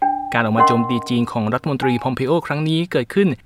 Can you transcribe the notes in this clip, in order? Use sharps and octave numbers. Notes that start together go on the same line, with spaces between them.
D4 G5
C#4 D4 A#4 D#5 F#5 C6
G#5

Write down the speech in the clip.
การออกมาโจมตีจีนของรัฐมนตรีพอมเพโอครั้งนี้เกิดขึ้น